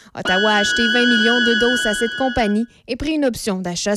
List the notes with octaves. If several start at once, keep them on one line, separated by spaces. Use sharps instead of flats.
F#6 G#6